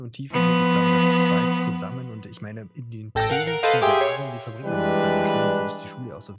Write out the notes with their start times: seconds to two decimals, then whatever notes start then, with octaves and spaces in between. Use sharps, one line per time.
0.30 F3 B3
3.15 A1 A4 G5 A#6
3.30 A#4 F5 F#5
3.47 A#4
3.63 A4 B4 C5 D#5 F5
3.82 G4 G#4 E5 G5 C6
4.01 C#5
4.65 E3 G3 G#3 D4 B4